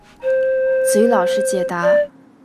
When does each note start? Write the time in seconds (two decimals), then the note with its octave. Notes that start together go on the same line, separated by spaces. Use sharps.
0.23 C5
1.83 D5